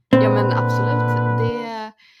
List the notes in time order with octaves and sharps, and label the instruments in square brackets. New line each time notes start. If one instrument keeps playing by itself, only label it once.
[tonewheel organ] A#2 [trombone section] D3 B4 [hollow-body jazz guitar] C4